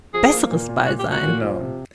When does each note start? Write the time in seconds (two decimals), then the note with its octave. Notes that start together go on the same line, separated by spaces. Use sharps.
0.13 F3 G#4
0.33 A#3
0.51 A#2
0.69 A#2
0.86 A#2 F#4
0.99 G4
1.05 A#3
1.11 F#4
1.23 A#2
1.42 F3
1.60 C3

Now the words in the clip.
Besseres bei sein. Genau.